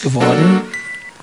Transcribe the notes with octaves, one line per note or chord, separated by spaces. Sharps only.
F#3 A#3 D4 F#4 A4
B6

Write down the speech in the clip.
geworden